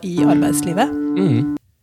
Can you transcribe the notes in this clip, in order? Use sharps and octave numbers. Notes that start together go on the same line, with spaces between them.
D3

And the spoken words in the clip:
i arbeidslivet. Mm.